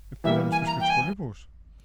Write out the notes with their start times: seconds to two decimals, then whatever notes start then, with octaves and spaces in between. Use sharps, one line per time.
0.24 E3 G3 A#3 E5
0.52 G#5
0.67 A#5
0.80 G5
0.90 G#5